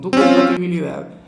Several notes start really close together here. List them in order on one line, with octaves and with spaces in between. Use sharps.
C4 C#4 F4